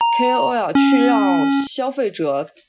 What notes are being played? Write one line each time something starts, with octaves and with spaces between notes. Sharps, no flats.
A#5
C#4